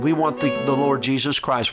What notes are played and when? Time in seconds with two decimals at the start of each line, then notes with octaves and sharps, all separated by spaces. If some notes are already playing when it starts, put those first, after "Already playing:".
Already playing: B3 F#4
0.09 B4
0.24 B3
0.38 B2 C#5
0.55 A3
0.69 B2